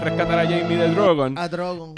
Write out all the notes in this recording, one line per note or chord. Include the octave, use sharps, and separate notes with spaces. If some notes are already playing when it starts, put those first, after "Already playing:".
Already playing: A2 E3 E5
F5
E5